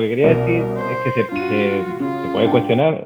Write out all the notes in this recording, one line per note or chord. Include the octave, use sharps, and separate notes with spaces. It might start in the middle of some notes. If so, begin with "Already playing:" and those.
C2 B2 C#4 A#4
C5
G2 F4 F#4 D#7
C#3 F4
G#2 D4 G5